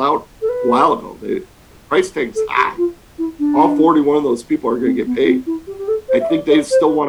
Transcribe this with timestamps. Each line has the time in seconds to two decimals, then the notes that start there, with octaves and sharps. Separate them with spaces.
0.41 A4
0.48 B4
2.35 A4
2.56 G4
2.77 F4
3.18 E4
3.39 D4
4.84 C4
5.05 B3
5.25 C4
5.46 E4
5.66 G4
5.78 G4
5.87 A4
6.08 C5
6.20 E5
6.29 D5
6.49 D5
6.70 C5
6.86 B4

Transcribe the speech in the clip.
out a while ago. The price tag's high. All 41 of those people are going to get paid. I think they still want